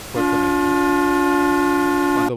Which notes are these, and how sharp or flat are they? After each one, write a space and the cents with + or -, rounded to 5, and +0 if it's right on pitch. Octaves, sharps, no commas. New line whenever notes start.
D4 -30 F4 +30